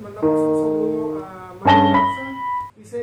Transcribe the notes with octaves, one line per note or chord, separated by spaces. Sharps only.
D#3
G2 C#4 A5 A#6 G7
B5